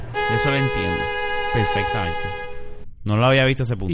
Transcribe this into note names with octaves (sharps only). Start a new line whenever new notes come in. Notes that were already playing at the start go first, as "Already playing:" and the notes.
G#4 B4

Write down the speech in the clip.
Eso lo entiendo. Perfectamente. No lo había visto ese punto.